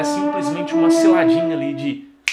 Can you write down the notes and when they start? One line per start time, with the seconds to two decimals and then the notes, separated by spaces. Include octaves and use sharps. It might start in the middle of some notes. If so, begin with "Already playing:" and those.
Already playing: D4
0.68 E4